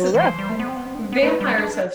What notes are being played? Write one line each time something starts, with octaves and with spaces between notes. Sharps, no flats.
E3 C5
F3
G3
A3
B3
C4
B3
C4
D4
C4
B3
A3 B4
G3
D4